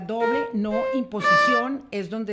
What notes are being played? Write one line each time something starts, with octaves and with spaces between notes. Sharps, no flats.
A#4
C5
D5